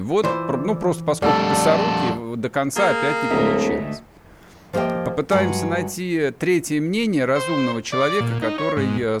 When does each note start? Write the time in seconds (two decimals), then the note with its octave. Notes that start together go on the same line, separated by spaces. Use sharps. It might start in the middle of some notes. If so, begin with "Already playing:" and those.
0.24 E3 E4 F4 C5 D5
1.22 F2 G3 A3 D4 D5 F#5 A5 E6
2.76 A#3 G#4
3.30 D1 D2 G#2 A3 D#5 E5 A#5
4.73 F3 A#3 G4 D#5 G5
5.32 G2 F#3 G#3 F#5 G#5
7.36 C5
7.92 D5
8.20 A#2
8.42 D#4
8.58 C#5
8.77 G#2